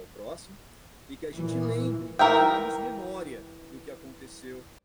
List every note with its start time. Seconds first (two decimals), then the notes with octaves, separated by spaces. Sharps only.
1.34 A#2 E3
2.19 E3 A#4 E5 G5